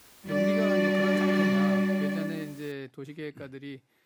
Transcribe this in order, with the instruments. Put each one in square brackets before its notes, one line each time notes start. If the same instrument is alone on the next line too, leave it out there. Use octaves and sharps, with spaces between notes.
[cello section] G3 D4 F#4 D5